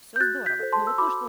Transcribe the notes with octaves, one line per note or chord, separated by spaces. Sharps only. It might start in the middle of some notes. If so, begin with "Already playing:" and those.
G6
F#4 F#6 A6
G6 B6
A4 C5
A5 C6
E6
F#4 B5 D6